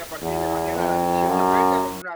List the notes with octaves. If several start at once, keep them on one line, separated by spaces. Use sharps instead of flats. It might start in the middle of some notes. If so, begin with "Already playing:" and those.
E2
F2
F#2